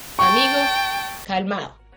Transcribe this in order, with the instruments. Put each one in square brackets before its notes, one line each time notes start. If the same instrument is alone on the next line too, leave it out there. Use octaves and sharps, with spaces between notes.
[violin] G5 A5 [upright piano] C#6